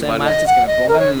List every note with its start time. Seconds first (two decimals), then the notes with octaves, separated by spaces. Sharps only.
0.25 D#5
0.46 F#5
0.67 D#5
0.88 A#4
0.99 C#5